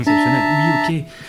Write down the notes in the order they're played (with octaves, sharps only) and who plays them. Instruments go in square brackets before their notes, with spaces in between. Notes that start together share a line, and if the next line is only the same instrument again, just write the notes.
[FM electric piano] D4 [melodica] E5 A5 A#5